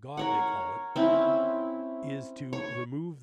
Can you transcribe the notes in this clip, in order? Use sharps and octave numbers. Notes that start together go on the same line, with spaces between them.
A#4 C#5 F#5
C4 C#4 E4
C#5